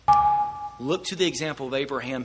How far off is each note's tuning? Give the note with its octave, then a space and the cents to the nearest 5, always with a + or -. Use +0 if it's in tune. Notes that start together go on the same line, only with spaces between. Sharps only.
G#5 +0 D6 +0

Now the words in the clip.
look to the example of Abraham.